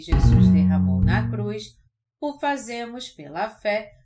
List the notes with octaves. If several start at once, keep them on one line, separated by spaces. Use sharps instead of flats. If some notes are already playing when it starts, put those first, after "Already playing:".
C#3
A#2
F#2
A#2